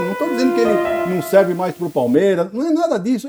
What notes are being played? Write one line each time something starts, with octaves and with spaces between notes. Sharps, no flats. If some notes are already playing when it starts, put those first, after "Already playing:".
Already playing: B4
F4
D#5
E5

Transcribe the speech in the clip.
Não estou dizendo que ele não serve mais para o Palmeiras, não é nada disso.